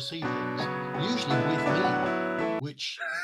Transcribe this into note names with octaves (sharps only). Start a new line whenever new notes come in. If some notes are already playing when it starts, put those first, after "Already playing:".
Already playing: C#5
B2 F#3 B3 D4
C#3 F#3 B3 C#5
A2 F#3 B3
D3 G#3 B3 E4
E5
A2 F#3 B3 D4 D5
F#5
F#3 B3 E4
E3 A3 E4 E5